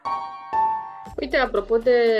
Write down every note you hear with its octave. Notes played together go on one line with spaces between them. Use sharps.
G5 A#5 C#6
A5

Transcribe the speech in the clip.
Uite, apropo de